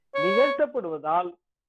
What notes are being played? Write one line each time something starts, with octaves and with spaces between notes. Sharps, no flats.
C#5